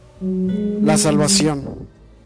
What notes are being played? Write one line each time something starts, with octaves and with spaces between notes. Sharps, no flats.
F#3
G#3
G#3
G3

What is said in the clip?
la salvación.